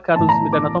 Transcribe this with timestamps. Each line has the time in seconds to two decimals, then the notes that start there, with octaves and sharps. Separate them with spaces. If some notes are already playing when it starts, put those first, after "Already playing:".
0.16 A2 E3 A5
0.29 A#5
0.53 D6